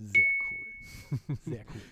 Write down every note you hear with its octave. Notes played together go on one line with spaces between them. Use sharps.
C#7